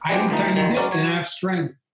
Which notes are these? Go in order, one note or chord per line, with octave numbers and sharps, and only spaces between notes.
G3 G#3 B3 D4 G4 C5
D2 D3 E3 D#4
G1 E2 D#3
F#3 G#3 C#4 A#4 D5
F#3 C#5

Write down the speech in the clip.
I eat tiny bit and I have strength.